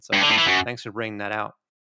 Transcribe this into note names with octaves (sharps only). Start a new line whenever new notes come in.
G2
D3
A2
E3
F#2